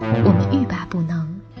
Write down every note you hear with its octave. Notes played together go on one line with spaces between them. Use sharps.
A2
A#2
G2